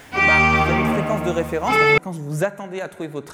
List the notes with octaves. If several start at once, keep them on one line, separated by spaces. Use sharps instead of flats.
D#2 D#3 G4
D3 A4